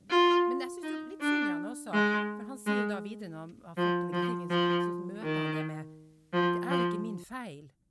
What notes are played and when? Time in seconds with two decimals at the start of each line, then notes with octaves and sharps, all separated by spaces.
0.10 F4
0.83 D#4
1.21 D4
1.93 G#3
2.66 G#3
3.77 F3
4.13 F3
4.50 F3
5.23 D#3
6.33 F3
6.69 F3